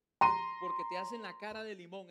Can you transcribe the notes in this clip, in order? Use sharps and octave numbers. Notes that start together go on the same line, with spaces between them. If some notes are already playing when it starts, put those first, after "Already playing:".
A#5 C6 D#7